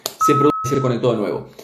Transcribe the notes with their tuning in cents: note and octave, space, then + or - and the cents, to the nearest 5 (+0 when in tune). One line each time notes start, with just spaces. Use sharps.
E6 -40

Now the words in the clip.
se produce el conector nuevo.